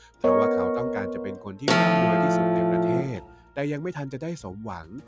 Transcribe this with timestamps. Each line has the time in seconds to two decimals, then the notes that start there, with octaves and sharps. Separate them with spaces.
0.24 B3 A#4 C#5 D#5
1.68 A2 F3